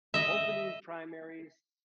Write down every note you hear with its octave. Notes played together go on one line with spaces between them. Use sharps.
D#5 E5